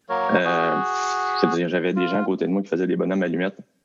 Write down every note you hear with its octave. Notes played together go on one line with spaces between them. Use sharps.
F#3 A#3 A#4 C#5
F#4 G#4
F4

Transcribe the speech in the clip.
Euh, je veux dire, j'avais des gens à côté de moi qui faisaient des bonhommes allumettes.